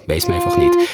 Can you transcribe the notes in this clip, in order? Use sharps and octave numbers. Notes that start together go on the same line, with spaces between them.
F4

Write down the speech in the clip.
Weiss man einfach nicht,